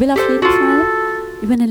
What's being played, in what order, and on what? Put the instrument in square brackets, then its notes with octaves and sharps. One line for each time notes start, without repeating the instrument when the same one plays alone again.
[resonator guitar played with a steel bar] G4 A4 C5
[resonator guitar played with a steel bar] F4 F#4 [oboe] A4